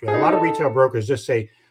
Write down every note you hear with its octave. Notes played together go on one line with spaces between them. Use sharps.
G#4
D#4
F#4
D#4
A4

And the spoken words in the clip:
A lot of retail brokers just say,